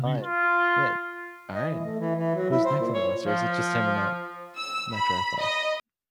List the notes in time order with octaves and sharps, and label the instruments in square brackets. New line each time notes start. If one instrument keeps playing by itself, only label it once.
[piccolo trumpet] F4
[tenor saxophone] D#5
E3
A3
E3
E3
F#3
E4
C5
A#2
C#5
[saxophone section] F3
[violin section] E6
B5
D#5